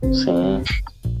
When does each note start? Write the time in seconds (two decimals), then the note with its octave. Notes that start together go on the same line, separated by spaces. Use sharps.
0.02 D3 C4
0.29 C4
0.42 D3